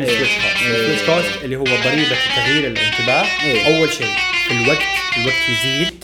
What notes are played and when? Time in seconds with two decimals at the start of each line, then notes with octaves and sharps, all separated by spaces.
0.09 A3
0.24 G#3
0.40 G3
0.56 G3
1.66 G#3
1.82 A#3
1.98 B3
2.14 C4
2.30 C#4
2.45 D4
2.76 D#4
2.93 F#4
3.08 F4
3.24 F#4
3.39 F#4
3.55 F4
4.03 G4
4.18 F#4
4.34 F4
4.50 G4
4.65 F#4
4.81 G4
4.96 F#4
5.12 F4
5.28 E4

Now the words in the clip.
ال switch cost. ال switch cost اللي هو ضريبة تغيير الانتباه إيه. أول شيء في الوقت الوقت يزيد.